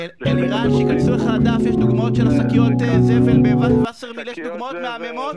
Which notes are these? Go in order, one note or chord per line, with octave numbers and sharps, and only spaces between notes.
C#3 G#3 B3 C#5
C#3 G#3 B3 G#4
F#4
F4
D4
C#3 F3 A3 C#4
B3
C#3 F3 A3 C#4
F#4
F4
B2 A3 D4
B2 A3 B3
D4
C#4
B2 F#3 B3 C#4
B2 F#3 B3 F#4
B3
C#4
D3 G#3 B3 C#4
B4
B3 A4